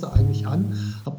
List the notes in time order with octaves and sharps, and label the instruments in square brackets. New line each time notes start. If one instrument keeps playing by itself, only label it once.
[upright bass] G#2